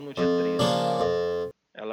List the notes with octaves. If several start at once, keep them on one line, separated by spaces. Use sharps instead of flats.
F2
C#3 F3 A#3 D4
F2